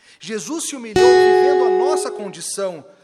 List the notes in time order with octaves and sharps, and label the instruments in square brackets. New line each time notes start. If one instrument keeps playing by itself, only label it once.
[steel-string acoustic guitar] F#4 G#4